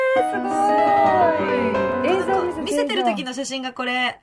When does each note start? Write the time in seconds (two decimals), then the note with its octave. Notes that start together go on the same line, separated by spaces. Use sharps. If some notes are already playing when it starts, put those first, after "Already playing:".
0.16 D#4 F#5
0.33 B3
0.51 D#4
0.69 D#4 D#5
0.78 E5
0.86 D#4 D#5
0.96 E5
1.04 G2 D#5
1.21 F#2 B4
1.39 G3
1.48 B4
1.57 F#2
1.74 F#2 C5
1.92 B3
2.10 F#2
2.28 E2 B4